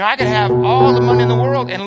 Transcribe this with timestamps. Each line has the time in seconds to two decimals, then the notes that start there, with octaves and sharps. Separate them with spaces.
0.20 B2
0.49 B2
0.80 B2
1.10 B2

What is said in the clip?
know, I could have all the money in the world and